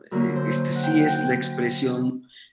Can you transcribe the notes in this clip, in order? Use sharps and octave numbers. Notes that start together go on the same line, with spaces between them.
F#2 D3 F#3 A#3 A#4
C5
F#5
G5
F#5
G5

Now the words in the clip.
Este sí es la expresión,